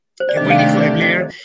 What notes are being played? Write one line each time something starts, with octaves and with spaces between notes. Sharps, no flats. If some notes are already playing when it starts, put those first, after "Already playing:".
C5
D5
C3 D#3 A3 D4 G4 D#5
F5
D#5
D5
D#5